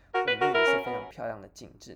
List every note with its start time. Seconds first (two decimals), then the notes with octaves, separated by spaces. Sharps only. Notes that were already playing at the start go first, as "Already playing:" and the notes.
0.14 F#4 A#4
0.28 B4
0.41 F#4 A#4
0.54 E4 A#4
0.67 C#4
0.86 B3